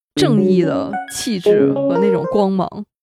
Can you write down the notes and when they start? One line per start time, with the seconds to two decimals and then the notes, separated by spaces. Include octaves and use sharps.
0.17 D3
0.37 F#3
0.63 C#4
0.93 F#5
1.08 G#6
1.46 G#3
1.60 C#3
1.76 C#4
1.95 A#4
2.24 C5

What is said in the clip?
正义的气质和那种光芒，